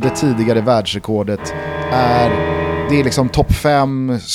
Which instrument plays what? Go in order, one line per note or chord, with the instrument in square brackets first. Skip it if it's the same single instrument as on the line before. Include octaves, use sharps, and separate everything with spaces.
[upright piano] G#1 E3 G#3 E4 G#4 E7
[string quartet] E2 D3 D#3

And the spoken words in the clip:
det tidigare världsrekordet är det är liksom topp fem